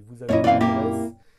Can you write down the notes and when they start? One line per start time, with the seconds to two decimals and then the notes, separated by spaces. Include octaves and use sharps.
0.29 F#2 A#2 A#3 D4 E4 C#5 D#5
0.44 E3 C4 D5 F5
0.61 A#3 E4 G4